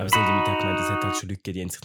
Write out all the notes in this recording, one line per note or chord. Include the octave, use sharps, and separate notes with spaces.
D#4 F#4 B5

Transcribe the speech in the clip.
Aber sie haben am Mittag gemeint, es hat halt schon Leute gegeben, die haben sich